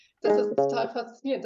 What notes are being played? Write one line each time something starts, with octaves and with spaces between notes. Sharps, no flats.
G#3 D#4 G#4
C#3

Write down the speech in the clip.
das ist total faszinierend.